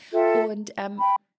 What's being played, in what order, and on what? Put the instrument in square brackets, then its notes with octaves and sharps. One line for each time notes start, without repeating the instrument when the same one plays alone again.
[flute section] F4 A4 E5 G5
G5 B5